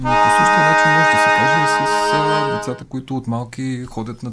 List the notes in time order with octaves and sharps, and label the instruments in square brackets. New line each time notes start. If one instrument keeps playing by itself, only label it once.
[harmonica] G#3 D#4